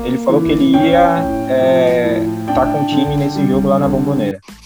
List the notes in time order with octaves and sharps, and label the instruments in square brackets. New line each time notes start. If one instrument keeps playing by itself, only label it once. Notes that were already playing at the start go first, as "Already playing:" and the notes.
Already playing: [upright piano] A#3
E3
C#4 G5
A2
F3
A2
D4 G5
D3
G3
D3